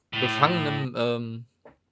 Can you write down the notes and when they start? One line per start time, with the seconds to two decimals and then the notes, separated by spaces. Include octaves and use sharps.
0.13 A2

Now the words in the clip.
befangenen ähm,